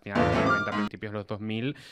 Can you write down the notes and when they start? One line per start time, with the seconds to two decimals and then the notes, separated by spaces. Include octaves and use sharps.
0.15 F1 E2 A2 D3 F4
0.32 C#3 E3 F#3 A3 C4
0.46 D6 F6
0.72 G#2